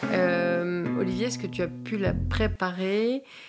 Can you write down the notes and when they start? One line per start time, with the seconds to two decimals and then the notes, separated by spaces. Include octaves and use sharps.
0.03 C3 A3 C#4
0.86 B2
2.06 F1